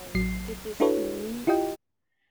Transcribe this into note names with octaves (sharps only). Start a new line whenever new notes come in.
A1 F#3 C7
D4 E4 F#4 A4 B4 C#5
E4 F4 G4 D#5 G5